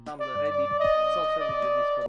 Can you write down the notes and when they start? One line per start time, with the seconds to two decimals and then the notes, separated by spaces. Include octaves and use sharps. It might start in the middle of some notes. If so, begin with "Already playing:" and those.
0.20 D5
0.50 D5
0.80 D#5
1.40 D5